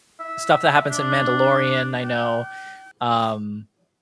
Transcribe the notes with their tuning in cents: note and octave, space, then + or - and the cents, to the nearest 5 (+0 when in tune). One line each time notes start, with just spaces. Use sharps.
E5 -10
D4 +0
G5 -40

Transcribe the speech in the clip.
stuff that happens in Mandalorian, I know. Um,